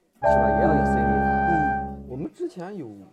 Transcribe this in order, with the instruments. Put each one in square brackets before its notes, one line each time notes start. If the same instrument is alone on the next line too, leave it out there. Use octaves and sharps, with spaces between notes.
[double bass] C#2 G3 [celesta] D5 E5 A5 [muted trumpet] G5